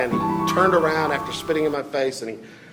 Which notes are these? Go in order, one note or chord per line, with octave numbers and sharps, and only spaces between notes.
G2 E3 G3 C#6
A5
B5
C#6
D6
E6
D6